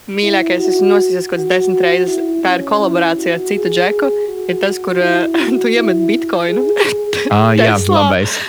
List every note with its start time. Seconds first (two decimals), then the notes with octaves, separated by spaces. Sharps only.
0.23 E4
0.59 F#4
1.34 F#4
2.07 E4
2.43 C#4
2.81 E4
3.18 F#4
3.54 G#4
4.28 F#4
4.65 F#4
5.00 E4
5.38 F#4
5.75 E4
6.48 G#4
6.85 G#4